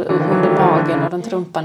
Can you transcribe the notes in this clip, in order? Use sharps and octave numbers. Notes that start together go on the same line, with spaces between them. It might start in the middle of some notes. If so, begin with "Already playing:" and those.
D3 E3
D#3 F3
E3 F#3
G3 A3
D#3 F3
D3 E3
C#3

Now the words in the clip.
eh, under magen och runt rumpan.